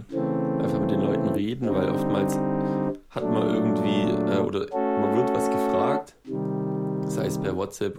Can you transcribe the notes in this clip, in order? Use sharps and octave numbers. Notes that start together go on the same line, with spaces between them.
C#3 E3 A3 C4
D3 G3 C4 D#4
A#2 F#3 A3 D4
A3 C#4 F#4 A4
C3 D#3 G3